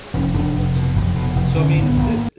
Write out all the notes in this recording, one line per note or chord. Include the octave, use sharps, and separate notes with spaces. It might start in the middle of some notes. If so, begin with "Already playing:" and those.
F1 C#4
F1 D4
F1
B2
F1
B2
F1
D3 C#4
G#1
B3
G#1
A#3